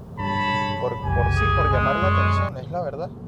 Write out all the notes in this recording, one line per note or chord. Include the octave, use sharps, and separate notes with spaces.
G2 C#5 A5 B5
F#1 C2 G4 G#5
G#4
G#3
F#2 F#3 D5 C#6